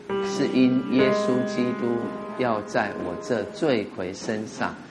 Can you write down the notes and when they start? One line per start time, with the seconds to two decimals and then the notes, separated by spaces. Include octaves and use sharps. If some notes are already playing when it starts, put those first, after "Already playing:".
0.09 G3
0.99 G#3